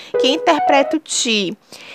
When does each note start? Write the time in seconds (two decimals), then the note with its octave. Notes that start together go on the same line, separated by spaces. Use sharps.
0.14 G#4 B4
0.57 F#5
0.67 E5
0.77 D#5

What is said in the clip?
quem interpreta o Ti